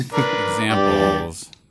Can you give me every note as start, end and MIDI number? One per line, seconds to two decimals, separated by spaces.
0.14 0.61 62
0.14 0.61 70
0.14 0.61 71
0.70 1.22 43
0.70 1.21 67
0.70 1.21 74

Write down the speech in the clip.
examples